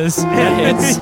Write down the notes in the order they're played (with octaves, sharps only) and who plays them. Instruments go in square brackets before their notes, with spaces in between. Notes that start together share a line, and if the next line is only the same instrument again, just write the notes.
[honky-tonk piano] E3 [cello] F4
[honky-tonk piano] A2
A3
A#1
E3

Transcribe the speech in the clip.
is. That hits.